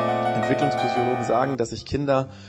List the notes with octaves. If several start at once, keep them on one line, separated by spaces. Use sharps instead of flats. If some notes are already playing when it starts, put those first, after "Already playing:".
Already playing: A#2 A3 C4 D5 D#5
F#5
F#5
D#5
F#5
G5
F#5